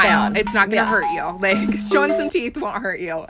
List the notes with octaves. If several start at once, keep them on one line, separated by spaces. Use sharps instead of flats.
G#3
A#5
B5
G#5
G#3
G4
E5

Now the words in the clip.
down. It's not going to Yeah. hurt you. Like showing some teeth won't hurt you.